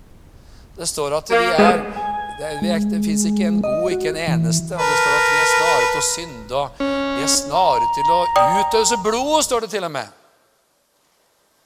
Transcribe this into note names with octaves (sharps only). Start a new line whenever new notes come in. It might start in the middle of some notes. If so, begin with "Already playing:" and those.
A#3
G#2 F#3 G#3 B3 G#4
G#5
G#3
D#5
F#4
E3
A#4 B4 A5
C#4
A#5
D5 G5 D#6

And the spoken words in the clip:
Det står at vi er det, det fins ikke en god, ikke en eneste. Og det står at vi er snare til å synde, og vi er snare til å utøse blod, står det til og med.